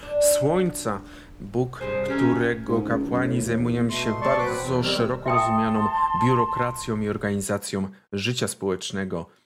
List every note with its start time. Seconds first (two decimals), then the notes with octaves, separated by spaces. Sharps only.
0.03 D4
1.81 G2 C3 G#4 C5
2.08 C#4 G4 A#4 E5
2.67 G#2
2.84 C#2
3.06 F#2
3.24 A2
3.39 D#2
3.58 E2
3.89 B2 A3 C6
4.21 D5 A5 C6 C#6
4.39 F#3 C4 B4 D6 F#6
4.58 E2
4.83 D#3 G3 C4 E6 F6
5.26 E5 G5 A5 C6 D#6